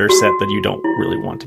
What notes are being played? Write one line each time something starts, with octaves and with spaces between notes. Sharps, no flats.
F#4
E4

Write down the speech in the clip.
are set that you don't really want to